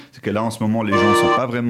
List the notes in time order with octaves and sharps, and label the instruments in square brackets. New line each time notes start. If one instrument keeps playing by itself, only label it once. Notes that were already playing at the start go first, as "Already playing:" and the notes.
[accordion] D#3 D5 [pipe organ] F4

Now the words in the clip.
C'est que là, en ce moment, les gens